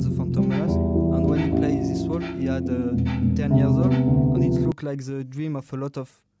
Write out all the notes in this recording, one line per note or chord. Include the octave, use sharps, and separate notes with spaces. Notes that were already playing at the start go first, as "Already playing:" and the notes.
Already playing: F1 B1 C3 A3
F3
G3
E2
E3
A1
A1
F3
E4
F2
B3
E1
E1
C3
B3
D2
F3